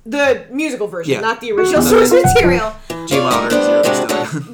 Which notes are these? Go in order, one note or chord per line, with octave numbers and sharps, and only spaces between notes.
F#4
E2
B3
F4
F#5
F3
E3
F4 C#5 D5
G3 A3 D#4 E4 G#4 A#4
G3 B3 D4 C5
C3 G#3 C4 D4 E4 F#4
D2 D3 G#3 A4 C#5 F#5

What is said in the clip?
The musical version, Yeah. not the original Not source material. Gene Wilder, Zero Mostellia.